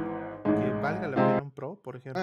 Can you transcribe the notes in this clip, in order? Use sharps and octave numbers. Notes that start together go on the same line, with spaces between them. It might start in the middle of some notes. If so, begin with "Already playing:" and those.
Already playing: G#1 G#2 E3 B3
A1 G#2 G#3
C3 G#3 C4 F4